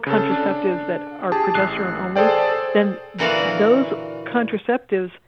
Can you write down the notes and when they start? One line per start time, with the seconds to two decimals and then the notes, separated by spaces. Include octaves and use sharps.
0.07 C#3 A4
0.31 D4
1.32 G4 G#4 A5
1.55 A1 F#6 C7
2.16 G#4 A4 C5 D5 G5
3.18 A#2 D3 E3 F#4 D5 F5